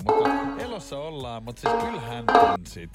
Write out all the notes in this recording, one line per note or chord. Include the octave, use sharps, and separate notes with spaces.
A4
C#4
A#3
C4
A#3